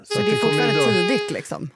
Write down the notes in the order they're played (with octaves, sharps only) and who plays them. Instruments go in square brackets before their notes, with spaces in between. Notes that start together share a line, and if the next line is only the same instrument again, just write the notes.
[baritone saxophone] G#4